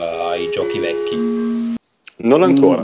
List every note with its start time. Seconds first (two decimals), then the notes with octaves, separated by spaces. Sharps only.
0.12 G#4
0.37 G#4
0.63 F4
0.88 G#4
1.12 A#3
1.37 A#3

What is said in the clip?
ai giochi vecchi. Non ancora.